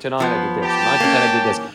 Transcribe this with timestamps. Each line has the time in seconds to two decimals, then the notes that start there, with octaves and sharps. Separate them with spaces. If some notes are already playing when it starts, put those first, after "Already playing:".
0.20 F3 B3
0.63 G4 A5
1.00 A#3 C#4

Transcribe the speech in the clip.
to nine I did this. From nine to ten I did this.